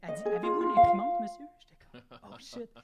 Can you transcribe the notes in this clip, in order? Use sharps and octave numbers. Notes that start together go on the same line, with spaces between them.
D#5
G#4
F4
F4
F5